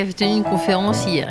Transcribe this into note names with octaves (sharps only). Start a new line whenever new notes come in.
E3 D5 F#5
E3 E5 G#5
E3 D5 F#5
C#3 B4 D5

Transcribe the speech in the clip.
a tenu une conférence hier.